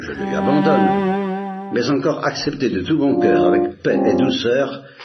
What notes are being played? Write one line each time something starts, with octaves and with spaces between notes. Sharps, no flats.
G3 G4
F#3 D4 F4
G3 C4 C#4 F4 G4